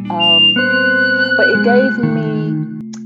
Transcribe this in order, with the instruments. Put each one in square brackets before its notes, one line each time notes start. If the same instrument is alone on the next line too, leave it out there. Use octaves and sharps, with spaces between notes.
[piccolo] F7
[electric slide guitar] B3 C5 [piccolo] F#6
[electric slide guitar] G#3
D#3